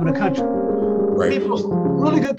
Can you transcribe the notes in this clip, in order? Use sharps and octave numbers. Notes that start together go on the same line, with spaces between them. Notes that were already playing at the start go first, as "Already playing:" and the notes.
C4
C#4
C4
A#3
G3
G#3
G#3
G3
G3
G3
G#3
G3
F3
C#3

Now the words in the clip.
in the country. Right. People, really good